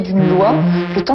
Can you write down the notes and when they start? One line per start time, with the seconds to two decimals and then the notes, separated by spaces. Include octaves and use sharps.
0.19 D#3
0.62 F3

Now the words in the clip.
d'une loi, le temps